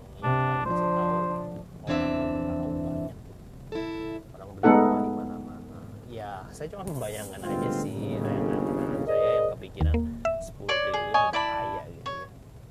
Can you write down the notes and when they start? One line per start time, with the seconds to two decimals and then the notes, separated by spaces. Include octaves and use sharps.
0.23 C3 D4
0.66 F3 D4 C5
1.87 E2 E3 A#3 C4 D4 E5
3.72 E4 A4
4.63 G#3 A3 B3 D#4 A4 F#5
7.42 D3 G3 G#3 B3 C4 F4
7.93 G1 D#2 C#3
9.06 G#4 A#4 C5 D5 D#5
9.81 D#2
9.94 A#3
10.25 E5
10.69 C#5 D5 C6
10.93 G#4
11.14 C#5 D#5 G#5
11.33 E4 D5 A5 B5
12.06 C#5